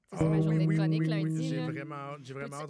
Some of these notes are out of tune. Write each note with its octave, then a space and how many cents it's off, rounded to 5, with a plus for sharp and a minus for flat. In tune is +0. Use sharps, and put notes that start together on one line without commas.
D#3 +35